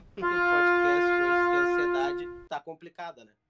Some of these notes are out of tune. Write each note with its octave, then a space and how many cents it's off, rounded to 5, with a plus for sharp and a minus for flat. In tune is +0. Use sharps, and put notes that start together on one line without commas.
F4 +10